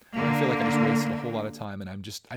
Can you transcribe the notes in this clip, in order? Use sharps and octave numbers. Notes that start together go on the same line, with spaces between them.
D3 A#3